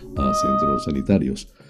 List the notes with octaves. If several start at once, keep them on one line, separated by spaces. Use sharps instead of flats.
D#5